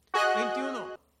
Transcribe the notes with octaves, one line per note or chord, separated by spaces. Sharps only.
F#4 G#4 D#5 F#6